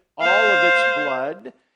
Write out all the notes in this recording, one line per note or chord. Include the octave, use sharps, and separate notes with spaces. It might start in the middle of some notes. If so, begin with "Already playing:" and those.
C5 F5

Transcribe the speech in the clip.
all of its blood.